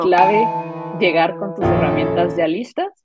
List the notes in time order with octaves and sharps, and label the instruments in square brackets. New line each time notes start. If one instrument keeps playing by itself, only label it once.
[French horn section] D#3 [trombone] E3 [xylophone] A5
[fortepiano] A#1 D#3 F4 [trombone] C#4 [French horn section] E4 A4